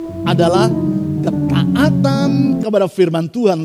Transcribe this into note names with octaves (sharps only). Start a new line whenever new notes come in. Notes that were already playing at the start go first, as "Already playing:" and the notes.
Already playing: E4
F#2
C#3 F3 A3
F#2 F4
C#3 F3 A3 E4
F#2 D#4
D3 G3
F#2
D3 G3
E2 D4
C#3 F#3 C#4
E2
C#3 F#3
C3
F3 A3
C3 C4
F3 A3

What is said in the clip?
adalah ketaatan kepada firman Tuhan.